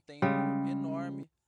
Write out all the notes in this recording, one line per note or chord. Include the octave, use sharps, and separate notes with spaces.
C#3 G3 G#3